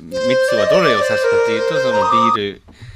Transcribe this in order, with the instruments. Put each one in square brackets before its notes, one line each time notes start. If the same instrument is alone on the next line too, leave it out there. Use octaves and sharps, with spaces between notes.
[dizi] C5
D5
D#5
D5
D5
C5
C5
A#4
C5
C5
A#5
D#6
D6
D#6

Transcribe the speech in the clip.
三つはどれを指すかというとそのビール